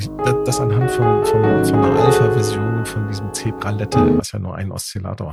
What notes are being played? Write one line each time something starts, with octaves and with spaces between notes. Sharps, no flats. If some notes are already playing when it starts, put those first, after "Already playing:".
Already playing: G#1 D#3
G#4
G#4
F#4
G#4
A4
A1 G#2 D#3 F#3 C#4 F#4
G#4
C5
A4
G#4
F#4
E2 C3 D#3 A3 C4 G#4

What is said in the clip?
das anhand von von von einer Alpha-Version von diesem Zebralette, was ja nur einen Oszillator